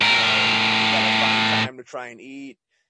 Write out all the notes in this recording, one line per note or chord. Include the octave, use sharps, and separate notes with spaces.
A2 A#4